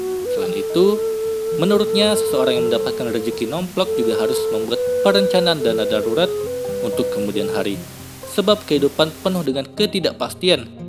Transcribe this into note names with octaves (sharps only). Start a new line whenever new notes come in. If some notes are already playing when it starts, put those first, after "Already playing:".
Already playing: F#4
B4
A4
A4
B4
A4
B4
A4
A4
G#4
B4
A4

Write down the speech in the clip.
Selain itu, menurutnya seseorang yang mendapatkan rezeki nomplok juga harus membuat perencanaan dana darurat untuk kemudian hari. Sebab kehidupan penuh dengan ketidakpastian